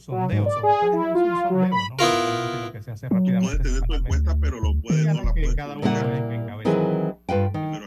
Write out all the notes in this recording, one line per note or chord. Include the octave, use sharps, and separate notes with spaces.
F#3
G#2
D5
G#4
E4
F4
F#3
B5
B3 E4 F4 A#4
F#3
E1
D2
D2
D#3
D#1
A#2 G3 A#3 E4 A#4 F#5
D#3 E3 F#3 C4 E4 G#4
G2 F4 B4 G5
D#3